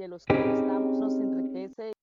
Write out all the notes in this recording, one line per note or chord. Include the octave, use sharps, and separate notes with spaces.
C4 C#4 D#4 G4 G#4 B4